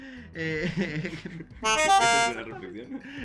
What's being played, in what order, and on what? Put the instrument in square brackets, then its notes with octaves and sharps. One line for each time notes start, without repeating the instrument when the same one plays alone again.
[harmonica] A3
D#4
G4
A#3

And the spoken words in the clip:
Eh. ¿Esa es una reflexión?